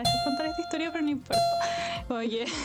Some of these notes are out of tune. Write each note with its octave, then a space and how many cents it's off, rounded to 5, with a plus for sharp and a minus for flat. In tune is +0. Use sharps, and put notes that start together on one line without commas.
F5 -10
F5 -35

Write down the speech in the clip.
dejar contar esta historia, pero no importa. Oye,